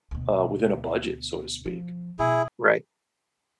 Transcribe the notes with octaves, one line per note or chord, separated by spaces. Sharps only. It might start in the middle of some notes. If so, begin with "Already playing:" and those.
D2 B2
F3
B2 E4 G#4